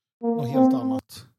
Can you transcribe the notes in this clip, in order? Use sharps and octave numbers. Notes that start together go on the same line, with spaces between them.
A#3
C4